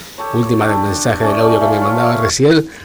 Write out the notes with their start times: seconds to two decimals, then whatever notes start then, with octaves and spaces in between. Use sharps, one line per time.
0.18 G4 A4 C#5
0.60 D4 G4 A4
1.20 A3 C#4 D5
1.61 A3 F4
1.82 C#5